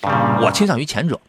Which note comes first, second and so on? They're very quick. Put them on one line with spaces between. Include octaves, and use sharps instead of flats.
G2 C#3 G3 A#2